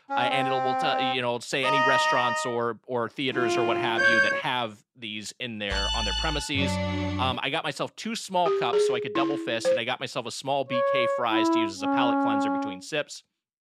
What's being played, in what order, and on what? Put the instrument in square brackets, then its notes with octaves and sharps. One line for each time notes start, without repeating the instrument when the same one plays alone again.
[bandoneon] C#4
C4
[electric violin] D#5 A#5
[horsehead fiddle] F4
[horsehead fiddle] C#5 [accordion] G6
[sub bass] A1 [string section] A5 F#6
[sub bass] F#2 [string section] F#3 D4
[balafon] G4
G#4
E4
C5
[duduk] C#5
E4
C#4